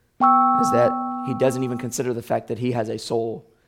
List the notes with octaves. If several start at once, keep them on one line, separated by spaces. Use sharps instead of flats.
B3 G5 C#6 E6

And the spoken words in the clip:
is that he doesn't even consider the fact that he has a soul